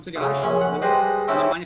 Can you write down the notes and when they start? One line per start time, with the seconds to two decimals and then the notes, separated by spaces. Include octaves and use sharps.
0.16 D2 C#3
0.43 A#1 C#4 G#5 B5
0.61 F#5 B5
0.82 G3 G#3 B4 C5 D#5
1.28 C4 C#4 E4 G4